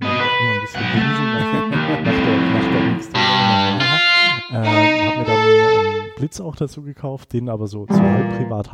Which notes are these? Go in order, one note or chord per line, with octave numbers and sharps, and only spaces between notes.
B3 D#5
B4
B1 F#5
A3
D#2
F2 A2
G2
F4
D#4
A4
A#2 E3 G3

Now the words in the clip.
mal, so immer ein bisschen linsen nach, nach der nach der nächsthöheren. äh, habe mir dann einen Blitz auch dazu gekauft, den aber so so halb privat,